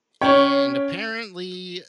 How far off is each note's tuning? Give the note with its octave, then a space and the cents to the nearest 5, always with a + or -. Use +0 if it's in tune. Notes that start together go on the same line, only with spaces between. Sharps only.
C#4 +15 C#5 +0 G5 +0